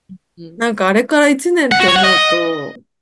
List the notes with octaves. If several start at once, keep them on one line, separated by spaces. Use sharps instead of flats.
F#5
F#4
C#5
F#5
D#5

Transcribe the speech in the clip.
うん。なんかあれから1年って思うと、